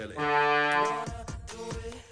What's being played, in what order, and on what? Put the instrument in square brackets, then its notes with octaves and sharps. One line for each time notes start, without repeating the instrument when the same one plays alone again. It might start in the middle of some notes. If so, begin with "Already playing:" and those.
[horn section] D3